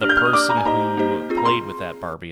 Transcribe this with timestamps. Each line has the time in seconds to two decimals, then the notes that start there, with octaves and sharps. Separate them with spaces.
0.01 D4 G4 D5 F6
0.09 G6
0.17 F6
0.25 D#6
0.33 D4 G4 D5 D6
0.49 A#5
0.57 G#5
0.65 A#3 D#4 G4 C5 D#5 A#5
0.97 A#3 D#4 G4 C5 D#5
1.29 C4 F4 G#4
1.37 A#5
1.45 C6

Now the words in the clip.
the person who played with that Barbie